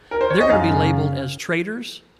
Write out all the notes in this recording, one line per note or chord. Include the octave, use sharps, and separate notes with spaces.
A#4
C5
C#5
D#5
F#2 F5
C#3